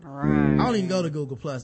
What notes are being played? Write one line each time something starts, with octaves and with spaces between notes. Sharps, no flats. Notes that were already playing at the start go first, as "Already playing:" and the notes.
D2